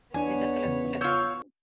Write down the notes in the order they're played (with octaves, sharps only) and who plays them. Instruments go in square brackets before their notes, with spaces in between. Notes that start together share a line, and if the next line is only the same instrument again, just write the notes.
[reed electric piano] E2 D4 D5 [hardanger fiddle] B3 C#5 [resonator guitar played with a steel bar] G#5
[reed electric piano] E2 C#3
[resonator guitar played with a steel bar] F4 C#5 [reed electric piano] E6 G6